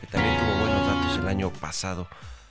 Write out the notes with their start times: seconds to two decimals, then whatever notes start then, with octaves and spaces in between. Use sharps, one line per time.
0.17 E2 C#3 F#3 B3 C#4 F4 B6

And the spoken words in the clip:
que también tuvo buenos datos el año pasado.